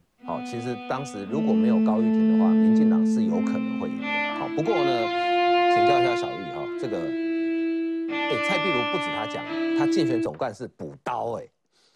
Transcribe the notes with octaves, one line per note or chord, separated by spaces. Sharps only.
B3
A3
A3
C4
D4
E4
F4
F4
E4
D4
E4